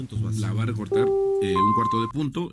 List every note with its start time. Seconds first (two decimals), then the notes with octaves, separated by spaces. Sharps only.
0.16 A2
0.92 G4
1.56 C6